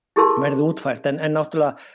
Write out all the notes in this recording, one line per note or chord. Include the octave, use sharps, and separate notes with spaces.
E4 G4 G#4 A#4 A5 C6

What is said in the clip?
verði útfært en, en náttúrulega